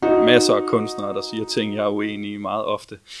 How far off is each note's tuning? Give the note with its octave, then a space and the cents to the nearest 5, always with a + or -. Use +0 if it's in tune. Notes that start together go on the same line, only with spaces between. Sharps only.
D#4 +0 F#4 -20